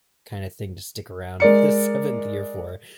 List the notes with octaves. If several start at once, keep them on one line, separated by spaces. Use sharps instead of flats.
G#3 A#4 D5 C#7